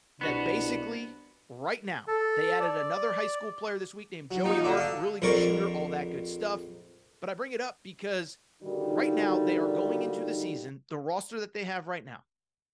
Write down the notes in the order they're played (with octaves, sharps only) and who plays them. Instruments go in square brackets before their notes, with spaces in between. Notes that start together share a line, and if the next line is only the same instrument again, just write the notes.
[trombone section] C2 B2 D4 [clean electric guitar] B3 F#4
[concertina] A4
D5
[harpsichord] F#3
[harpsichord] A#2 [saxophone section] D#4
[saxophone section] D3 [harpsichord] F#4 D5 D6
[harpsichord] A4 F5
A#1 F2 A#4 D5 C#6
[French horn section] A#2 D3 D#3 G3 D#4 F#4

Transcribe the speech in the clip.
that basically, right now, they added another high school player this week named Joey Hart, really good shooter, all that good stuff. But I bring it up because right now they are going into the season, the roster that they have right now,